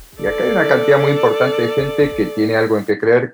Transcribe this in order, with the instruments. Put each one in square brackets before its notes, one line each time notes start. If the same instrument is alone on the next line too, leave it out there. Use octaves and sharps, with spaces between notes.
[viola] A4 D5